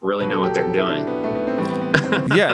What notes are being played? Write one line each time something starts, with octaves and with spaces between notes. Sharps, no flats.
B2 F#3 B4
A4
G4
A4
E4
D4
B3
A3
B3
C4
A2 E3 G3 C4
B3
B3
B3
C4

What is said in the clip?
really know what they're doing. yeah,